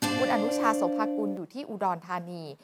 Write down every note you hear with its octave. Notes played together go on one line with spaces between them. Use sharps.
D4 C5 D5 F5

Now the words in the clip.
คุณอนุชาโสภากุลอยู่ที่อุดรธานี